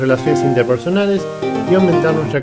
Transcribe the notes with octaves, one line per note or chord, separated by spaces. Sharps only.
F4
C3
F4
G3
A#3
G3
D#3
C4 G4
A3 A4
D#4 G4
G4
G3 F4
A3 A4
A2